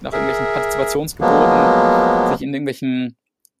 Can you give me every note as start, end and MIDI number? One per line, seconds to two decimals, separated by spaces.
0.12 0.94 68
0.12 0.94 70
0.12 0.94 76
1.21 2.34 53
1.21 2.34 54
1.21 2.34 56
1.21 2.34 58
1.21 2.34 59